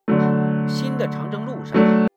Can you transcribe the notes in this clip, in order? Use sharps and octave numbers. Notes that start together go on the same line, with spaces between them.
D3 F#3 A3
F#3 A3 D4